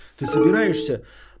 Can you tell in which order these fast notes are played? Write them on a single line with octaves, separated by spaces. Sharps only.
D4 B4 A4 D#4 G#4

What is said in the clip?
Ты собираешься